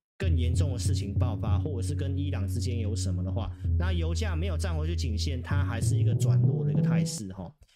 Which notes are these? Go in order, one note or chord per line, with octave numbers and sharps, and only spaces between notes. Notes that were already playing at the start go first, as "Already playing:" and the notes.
E2
F#2
F#2
F#2
F#2
E2
F#2
A2
B2
D3
E3